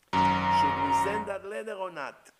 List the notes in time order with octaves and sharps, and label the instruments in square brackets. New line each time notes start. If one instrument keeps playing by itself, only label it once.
[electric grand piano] G#1 F#2 [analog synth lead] A#5